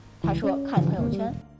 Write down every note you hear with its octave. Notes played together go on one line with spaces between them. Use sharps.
C#2 E3
C#4
G2 C#3 E3 F3
G1 D#2 C3 A#3
G3
E1